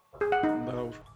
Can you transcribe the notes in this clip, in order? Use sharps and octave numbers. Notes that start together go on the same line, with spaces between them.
G#4
F#5
D#4